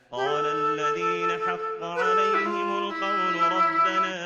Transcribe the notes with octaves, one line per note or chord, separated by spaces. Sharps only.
G4
A4
B4
A4
E4
F4
E4